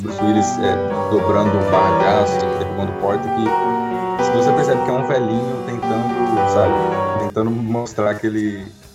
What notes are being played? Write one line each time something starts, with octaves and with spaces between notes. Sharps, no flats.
G3
G4
B2 G4
G3 G4 B4
G2 A#4 C#5
E3 G3 A#4 C#5
G2 B4 D5
D5
E3 G3 A#4 C#5
F#2 G4 B4
C#3 F#3
F#2
C#3 F#3
A#2 G4
G4
F#3
F#4 A#4
A#2
F#3
B2 G4 B4
F#3 G4
B2 F#4 A#4
F#3 G4 B4
A#2
F#3
A#2 G4
F#3 G4
G2 G4 B4
E3 G3 F#4 A#4
G2 A#4 C#5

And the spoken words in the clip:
Bruce Willis é, dobrando barra de aço e derrubando porta que você percebe que é um velhinho tentando, sabe, tentando mostrar que ele,